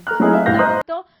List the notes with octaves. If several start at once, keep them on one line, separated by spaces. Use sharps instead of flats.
A4 A#5 F6 F#6
F#3 A3 C4 D#4 E4 G#4
E5 F5
G1 A2 G4 F5 G6 A#6
C5 D#5 A#5 C6 D#6 F#6